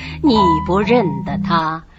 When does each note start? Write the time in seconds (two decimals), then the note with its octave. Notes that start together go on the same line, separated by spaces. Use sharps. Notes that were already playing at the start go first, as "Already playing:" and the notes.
Already playing: D#2 D#3 C4
0.27 A#5
0.35 D#2 D#3 G3 C4 B5
0.82 G#2 E3 G3 A#5
1.28 G#2 E3 G3